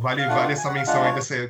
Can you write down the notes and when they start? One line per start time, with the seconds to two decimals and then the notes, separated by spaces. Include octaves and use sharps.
0.19 F5
0.28 A3 D4 F4 F#5
0.43 F#5
0.58 G#5
0.68 F#5
0.77 F5
0.87 G#3 D4 F4 F#5
1.05 C#5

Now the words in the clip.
vale, vale essa menção aí dessa,